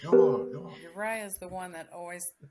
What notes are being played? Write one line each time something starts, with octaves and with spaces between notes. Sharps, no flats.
B3 G4 A#4 B4